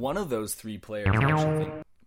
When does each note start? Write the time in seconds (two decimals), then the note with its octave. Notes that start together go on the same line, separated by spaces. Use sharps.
1.06 G2
1.13 A2
1.21 C#3
1.28 D#3